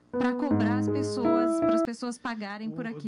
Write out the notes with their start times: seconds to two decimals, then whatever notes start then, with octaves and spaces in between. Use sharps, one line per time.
0.13 B3
0.51 G#2
0.88 G#3
1.25 E4
1.62 E4